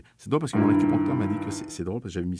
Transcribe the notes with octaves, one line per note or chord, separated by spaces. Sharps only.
G2 D#3 E4